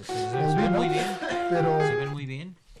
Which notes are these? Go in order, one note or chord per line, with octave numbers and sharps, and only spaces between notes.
F#4
G4
F4
F#4
F4
G4
G#4